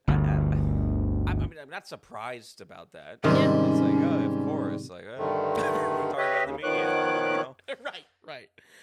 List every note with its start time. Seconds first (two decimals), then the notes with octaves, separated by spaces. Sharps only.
0.08 G1 D2
3.24 G#2 C3 D#3 G3 C#4 D#4
5.18 G2 D3 D#3 A3
6.18 G4 B4 C#5 D#5 E5
6.44 D#2 C#3
6.63 D#3 F3 B3 C#5 D6 F#6